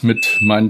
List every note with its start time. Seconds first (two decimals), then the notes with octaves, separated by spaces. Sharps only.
0.16 E7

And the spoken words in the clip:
mit meinen